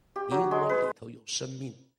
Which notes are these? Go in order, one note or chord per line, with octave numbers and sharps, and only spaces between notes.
G4
F#3
G#3
B4